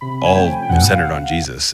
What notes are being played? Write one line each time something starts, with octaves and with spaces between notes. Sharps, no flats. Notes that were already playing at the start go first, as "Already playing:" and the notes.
C3 B5
G#5
F3 A3 C#4 G5
G5
B2 F#5
F5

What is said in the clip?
all Yeah. centered on Jesus.